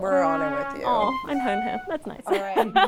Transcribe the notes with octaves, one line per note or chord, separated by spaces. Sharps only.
C#4
C6
F#5